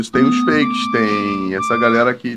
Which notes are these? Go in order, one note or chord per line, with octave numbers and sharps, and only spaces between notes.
A3 B3 D#6
D6
D6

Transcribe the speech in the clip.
isso tem os fakes, tem essa galera que